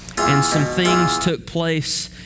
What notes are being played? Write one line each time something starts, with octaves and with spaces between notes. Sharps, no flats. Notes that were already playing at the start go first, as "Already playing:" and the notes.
E2 F4
B2
E2 F4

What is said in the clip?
and some things took place